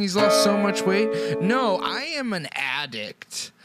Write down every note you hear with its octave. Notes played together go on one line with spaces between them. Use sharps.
A3 C#4 D#5